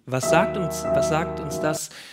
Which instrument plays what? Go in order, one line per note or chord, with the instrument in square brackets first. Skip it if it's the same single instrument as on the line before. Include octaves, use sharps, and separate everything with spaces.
[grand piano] D#2 D#3 F#3 [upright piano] E5
[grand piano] D#2 D#3 F#3 [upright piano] E5
[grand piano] D#2 D#3 F#3